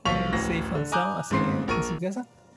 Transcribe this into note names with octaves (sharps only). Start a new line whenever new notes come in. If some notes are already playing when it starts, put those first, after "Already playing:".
B1 F3 F4 C#6 B6 F7
D1 A1 A#6
D3
G#5 A#5 D6 D#6 F#6 G6
G1 G#2 C#3 C4 C6 C7
A#1 A#4 C#6 D#7